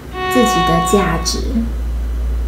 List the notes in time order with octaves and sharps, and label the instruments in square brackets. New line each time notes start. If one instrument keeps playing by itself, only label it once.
[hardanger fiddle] F#4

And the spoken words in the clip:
自己的价值。